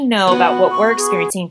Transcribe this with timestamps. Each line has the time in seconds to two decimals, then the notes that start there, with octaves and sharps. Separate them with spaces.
0.27 B3 F#4
0.71 C#6
0.97 G#4